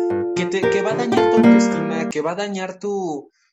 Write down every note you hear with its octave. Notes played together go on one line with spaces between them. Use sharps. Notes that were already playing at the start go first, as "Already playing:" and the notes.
Already playing: F4 A4
G2
F3
F2 G4 A#4
D3 F3
G4
G2 F4 A4
A3
D3 F3 G3 A#3
F2